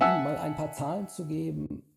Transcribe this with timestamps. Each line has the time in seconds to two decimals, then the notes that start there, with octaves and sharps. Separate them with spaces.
0.01 E5 F#5 G#5 A5 E6